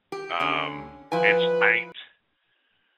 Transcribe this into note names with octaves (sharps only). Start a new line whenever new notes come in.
G4
D3 C#4
F3 E4 B4 G#5